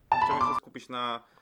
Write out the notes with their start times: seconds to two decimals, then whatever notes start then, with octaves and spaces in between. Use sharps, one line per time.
0.12 A5
0.22 B5
0.31 C6
0.41 D6